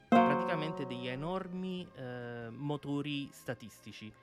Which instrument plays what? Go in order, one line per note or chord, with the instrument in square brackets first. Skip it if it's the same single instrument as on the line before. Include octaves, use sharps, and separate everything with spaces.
[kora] F#3 C5 [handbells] A#3 F5